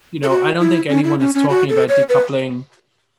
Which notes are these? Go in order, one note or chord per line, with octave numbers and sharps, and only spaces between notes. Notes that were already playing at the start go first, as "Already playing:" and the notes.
A4
F#4
E4
C#4
E4
C#4
C#4
F#4
A4
C#5
B4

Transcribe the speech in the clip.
You know, I don't think anyone is talking about decoupling.